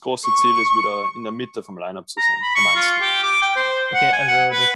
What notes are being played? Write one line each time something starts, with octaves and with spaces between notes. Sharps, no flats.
C#6
A#5
B5
C#6
F4
G4
D6
G5
C5
F#5
G#5
F#5
B4